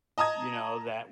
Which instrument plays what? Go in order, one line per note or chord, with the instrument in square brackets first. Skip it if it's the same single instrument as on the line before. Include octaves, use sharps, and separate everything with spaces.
[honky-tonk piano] D#5 A5 A#5 D#6 G#6